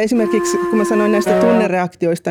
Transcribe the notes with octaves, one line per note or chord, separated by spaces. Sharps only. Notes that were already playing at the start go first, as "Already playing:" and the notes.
F4
F#3 D#5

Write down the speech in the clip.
esimerkiksi, kun mä sanoin näistä tunnereaktioista,